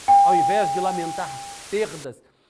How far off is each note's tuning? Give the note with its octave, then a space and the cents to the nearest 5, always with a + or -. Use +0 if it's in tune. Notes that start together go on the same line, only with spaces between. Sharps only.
G5 +35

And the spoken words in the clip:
Ao invés de lamentar perdas,